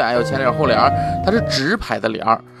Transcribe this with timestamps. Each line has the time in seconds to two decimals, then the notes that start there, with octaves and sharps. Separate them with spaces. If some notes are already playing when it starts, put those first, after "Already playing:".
0.16 D#3 C5
0.31 G#2
0.46 D#3 D#5
0.61 F2
0.67 D#5
0.76 G2 F5
0.91 G#1
1.06 F2
1.21 F1
1.36 D3 D#5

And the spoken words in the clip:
哎，有前帘后帘，它是直排的帘儿。